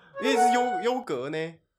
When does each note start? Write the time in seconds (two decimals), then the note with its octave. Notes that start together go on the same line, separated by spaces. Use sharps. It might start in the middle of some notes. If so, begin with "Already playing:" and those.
0.16 C#5
0.23 A4
0.30 A#4
0.37 F#5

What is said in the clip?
因为是优优格呢。